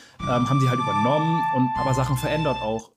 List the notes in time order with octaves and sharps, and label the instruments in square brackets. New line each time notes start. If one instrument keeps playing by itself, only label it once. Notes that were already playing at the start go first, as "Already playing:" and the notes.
[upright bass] C#3 E3 [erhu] D6
[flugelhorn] A5
[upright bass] B1 [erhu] C6
[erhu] A5